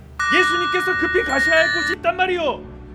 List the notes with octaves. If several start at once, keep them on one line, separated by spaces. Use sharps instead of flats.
D6 F#6 A#6
A#6
A6